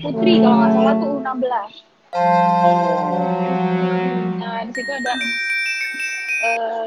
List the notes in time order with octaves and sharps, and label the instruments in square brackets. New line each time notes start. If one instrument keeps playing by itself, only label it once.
[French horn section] C#3 F#3 A3
[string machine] F3 G3 [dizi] C5 [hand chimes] F5 A5
[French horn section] F#3 [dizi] C5
[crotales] A#6
G6
D7
D7
E7
C#7
E7
D#7